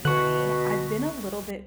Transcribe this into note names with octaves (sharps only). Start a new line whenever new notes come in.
B2 D3 C#6 F#6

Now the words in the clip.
journey, I've been a little bit